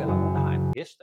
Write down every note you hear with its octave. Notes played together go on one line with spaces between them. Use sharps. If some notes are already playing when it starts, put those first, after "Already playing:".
Already playing: F#1 C#3 E3
F#2
C#3